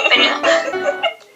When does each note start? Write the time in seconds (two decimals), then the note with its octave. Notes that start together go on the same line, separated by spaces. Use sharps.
0.15 D4 D5
0.43 E4 E5
0.73 F#4 F#5